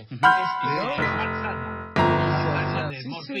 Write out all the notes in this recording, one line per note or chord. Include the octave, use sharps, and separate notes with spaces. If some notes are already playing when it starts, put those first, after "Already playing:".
F#5 B5 C6 F6 G6
F1 B6
G1 F2 A#5